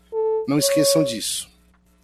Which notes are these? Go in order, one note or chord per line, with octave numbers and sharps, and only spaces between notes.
A4
C#5